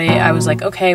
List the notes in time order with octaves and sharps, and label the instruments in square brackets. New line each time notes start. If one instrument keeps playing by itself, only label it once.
[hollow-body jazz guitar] A#2 F#3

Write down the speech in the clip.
it. I was like, okay,